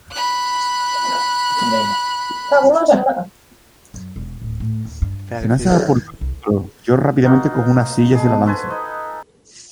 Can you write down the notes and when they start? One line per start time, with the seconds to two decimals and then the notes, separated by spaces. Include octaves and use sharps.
0.12 B5 F#6
3.94 F#2
4.16 E1
4.42 D1
4.60 A2
4.85 D#2
5.02 G2
5.41 E3
5.56 E1
5.70 D#4
5.96 E3
6.21 C2
7.24 D#4 F4 F#4 B4
8.15 B3 G#4 D#5 A5
8.46 A4 B4 C5 G#5 C6 C#6
8.71 D#4 D#6